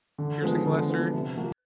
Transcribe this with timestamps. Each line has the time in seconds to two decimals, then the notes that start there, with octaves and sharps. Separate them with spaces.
0.18 D3
0.42 F3 G#3 B3
0.66 D3
0.89 F3 G#3 B3
1.13 C3
1.37 F3 A#3 F#4